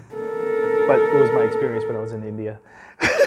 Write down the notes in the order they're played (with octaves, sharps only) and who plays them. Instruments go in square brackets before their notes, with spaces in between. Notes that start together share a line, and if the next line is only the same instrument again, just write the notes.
[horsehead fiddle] A4 A#4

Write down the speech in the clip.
but it was my experience when I was in India.